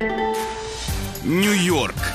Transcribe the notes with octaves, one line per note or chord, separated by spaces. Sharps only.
A3
G4
A4